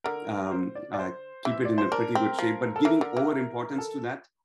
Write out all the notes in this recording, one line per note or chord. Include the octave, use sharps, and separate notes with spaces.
D3 A#4
C5
D5
D5
C5
E3
E5
D5
C5
D4 A#4
C4
F3
A4
E3 A#4
D3
E3
A4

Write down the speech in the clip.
um, uh, keep it in a pretty good shape. But giving over importance to that